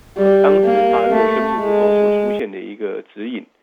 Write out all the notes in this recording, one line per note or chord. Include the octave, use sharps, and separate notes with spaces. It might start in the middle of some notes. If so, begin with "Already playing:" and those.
G3
A#3
A3
G#3